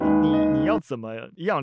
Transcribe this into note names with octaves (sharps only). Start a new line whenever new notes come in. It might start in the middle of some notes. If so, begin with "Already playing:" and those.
D#2 D#3 G#3 B4
D#5